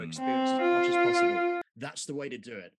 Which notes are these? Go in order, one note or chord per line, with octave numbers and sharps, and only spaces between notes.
C4
F4